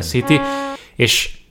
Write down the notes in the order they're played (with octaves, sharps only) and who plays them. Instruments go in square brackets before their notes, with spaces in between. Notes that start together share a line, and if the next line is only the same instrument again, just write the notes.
[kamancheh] C#4